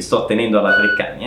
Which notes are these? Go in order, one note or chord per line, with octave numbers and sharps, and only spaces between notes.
F#6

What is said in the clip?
sto tenendo alla Treccani,